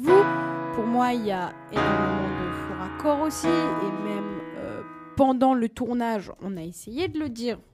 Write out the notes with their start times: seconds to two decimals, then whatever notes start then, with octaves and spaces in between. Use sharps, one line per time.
0.07 C#3 E3 B3 E4 B4
1.76 E2 C#3 G#3 D#4 F#4
3.44 E3 B3 D#4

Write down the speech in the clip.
vous. Pour moi, il y a énormément de faux raccords aussi. Et même euh, pendant le tournage, on a essayé de le dire.